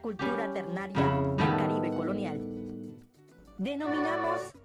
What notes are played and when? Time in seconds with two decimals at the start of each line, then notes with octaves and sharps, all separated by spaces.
0.19 G3 C#4 G4
0.95 F2 C#3 E4
1.38 A2 D#3 G3 A3 B3 A4
3.85 A2 F#4 D5